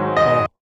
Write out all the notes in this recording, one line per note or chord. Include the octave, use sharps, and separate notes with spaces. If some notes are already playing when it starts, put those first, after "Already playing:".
Already playing: G#2 D#3 F#3
D#5